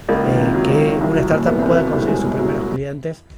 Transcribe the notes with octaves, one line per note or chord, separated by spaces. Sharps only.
C#2 A#3
D#3
C3
F#3
C#2
D#3
C2
F#3
A#2
C2 B3
C2 C4
B3
F#3
C2 A3
F#3 G#3
B2
C2 F#3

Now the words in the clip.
eh, que una startup pueda conseguir sus primeros clientes